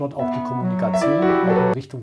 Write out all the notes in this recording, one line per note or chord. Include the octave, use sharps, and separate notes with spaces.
B3 E5
F#3
E5
E4 D5
F#4
G4
F#3
A4
B4